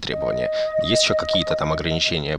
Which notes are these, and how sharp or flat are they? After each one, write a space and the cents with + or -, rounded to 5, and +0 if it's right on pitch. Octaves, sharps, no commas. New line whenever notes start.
D#5 +5